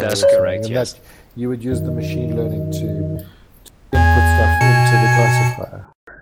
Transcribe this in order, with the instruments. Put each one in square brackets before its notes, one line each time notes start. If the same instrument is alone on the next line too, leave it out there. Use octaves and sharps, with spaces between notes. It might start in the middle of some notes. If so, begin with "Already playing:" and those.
[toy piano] C#5
[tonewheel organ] F#2 D#3
[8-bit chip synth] E2 [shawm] G#5
[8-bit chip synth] B2 A5 C#7